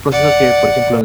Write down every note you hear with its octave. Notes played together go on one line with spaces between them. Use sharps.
D5 F#5